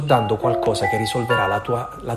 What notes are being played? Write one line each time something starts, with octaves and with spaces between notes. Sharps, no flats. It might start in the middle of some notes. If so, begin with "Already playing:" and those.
D5 G#5 F7
F4 C#5 E5 F5
G5 G#5 B6
C#5 B5 C#6 F6 A6 F7
D#6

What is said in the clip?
dando qualcosa che risolverà la tua, la